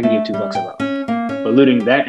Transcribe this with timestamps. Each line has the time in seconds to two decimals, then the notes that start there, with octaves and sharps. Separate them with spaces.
0.03 A3
0.34 G3
0.55 G5
0.80 C#4
1.08 A#3
1.29 C#4
1.80 G4